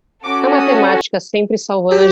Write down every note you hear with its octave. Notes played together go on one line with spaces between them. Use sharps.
C#4 F#4 A4 D6
D#6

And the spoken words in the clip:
A matemática sempre salvando a é.